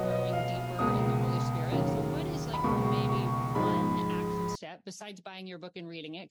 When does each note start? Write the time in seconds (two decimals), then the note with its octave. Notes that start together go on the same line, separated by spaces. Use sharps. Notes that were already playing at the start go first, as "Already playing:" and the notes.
Already playing: B2 F#3 B3 D#5
0.11 D#5
0.33 F5
0.56 F5
0.79 C#2 B2 A#3 D#6
1.71 D#2 C#3 F#3 A#3
2.54 B5
2.64 C#2 B2 A#3 C#6
3.09 C#6
3.55 G#2 F3 G#3 B5